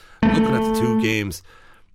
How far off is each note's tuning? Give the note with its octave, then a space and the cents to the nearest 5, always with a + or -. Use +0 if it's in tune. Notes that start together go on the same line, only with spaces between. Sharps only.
A3 +5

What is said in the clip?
looking at the two games,